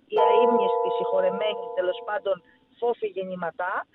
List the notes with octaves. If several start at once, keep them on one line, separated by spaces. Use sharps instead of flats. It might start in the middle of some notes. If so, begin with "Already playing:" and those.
A#4 B4 F5 A5 B5